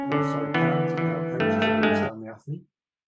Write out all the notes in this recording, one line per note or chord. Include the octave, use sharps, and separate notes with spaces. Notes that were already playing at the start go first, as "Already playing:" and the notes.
Already playing: C#4
D3
E3 B3
E3
G2 A3
A3
G2 G#3